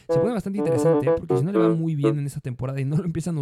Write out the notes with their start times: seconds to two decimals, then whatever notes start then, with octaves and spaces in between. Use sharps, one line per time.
0.09 E3
0.57 D3
0.66 E3
0.76 D3
0.85 E3
0.94 D3
1.07 E3
1.30 F#2
1.55 A2
2.03 A2